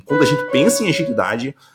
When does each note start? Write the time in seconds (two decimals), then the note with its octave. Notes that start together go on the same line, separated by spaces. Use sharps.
0.11 B4
0.51 C#5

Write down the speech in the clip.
Quando a gente pensa em agilidade,